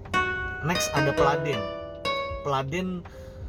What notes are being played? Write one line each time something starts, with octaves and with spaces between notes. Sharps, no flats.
F#4
D#5
D#4
E3
D5
C#5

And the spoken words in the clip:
Next ada peladen Peladen